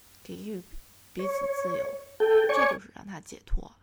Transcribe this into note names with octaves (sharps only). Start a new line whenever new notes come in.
C#5
A4 G5
C#5 D5 G#5 C#6